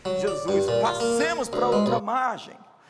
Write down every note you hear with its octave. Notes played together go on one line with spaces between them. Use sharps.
F#3
D5
G2
A#2
F4
A#3
A#4
D2
G#3
B1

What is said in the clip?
Jesus: passemos para outra margem.